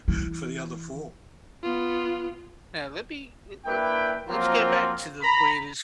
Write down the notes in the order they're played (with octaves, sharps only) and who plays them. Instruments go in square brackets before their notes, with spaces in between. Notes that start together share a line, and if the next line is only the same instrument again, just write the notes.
[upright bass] E3
[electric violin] B3 F4
[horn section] A#3 D4 E4 B4 G5
F3 F#3 A#3 C4 F4 A#4
A#5 B5